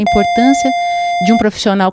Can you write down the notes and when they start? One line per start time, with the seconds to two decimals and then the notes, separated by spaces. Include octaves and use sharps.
0.06 F5